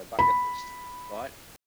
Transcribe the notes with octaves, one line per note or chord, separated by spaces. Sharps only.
B5